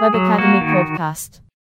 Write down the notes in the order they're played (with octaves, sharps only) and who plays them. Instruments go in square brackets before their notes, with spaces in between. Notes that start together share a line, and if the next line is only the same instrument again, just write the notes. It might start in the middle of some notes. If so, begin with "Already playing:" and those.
Already playing: [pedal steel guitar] G#4
F#3
A#3 F#4
D#3